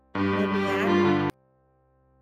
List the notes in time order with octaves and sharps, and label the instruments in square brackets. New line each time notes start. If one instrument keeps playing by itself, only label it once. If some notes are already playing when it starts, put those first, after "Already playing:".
[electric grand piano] G2 [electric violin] G4
[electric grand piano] G2
[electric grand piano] G3 [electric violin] G4
[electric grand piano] G3
[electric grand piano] G2 [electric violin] F4
[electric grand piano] D3